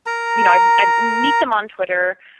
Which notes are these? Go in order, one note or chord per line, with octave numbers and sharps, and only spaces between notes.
A#4 A#5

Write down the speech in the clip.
you know, I, I meet them on Twitter,